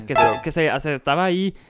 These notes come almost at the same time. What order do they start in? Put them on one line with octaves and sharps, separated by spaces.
E5 A5 G#5